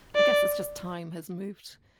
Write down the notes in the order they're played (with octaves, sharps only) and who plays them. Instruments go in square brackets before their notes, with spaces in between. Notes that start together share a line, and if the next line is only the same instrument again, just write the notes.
[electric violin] D5